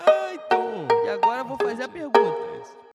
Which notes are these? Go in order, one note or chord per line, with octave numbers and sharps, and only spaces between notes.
D#5
F#4 A#4
A#4
A#5
G#4
G#4 A#4